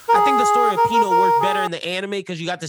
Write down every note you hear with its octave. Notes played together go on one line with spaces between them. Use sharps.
A#4
G#4
A#4
A#4
A#4
G#4